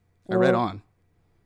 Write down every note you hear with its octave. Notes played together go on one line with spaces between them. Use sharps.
F#3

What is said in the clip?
I read on.